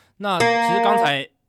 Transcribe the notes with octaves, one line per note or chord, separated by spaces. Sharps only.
A#3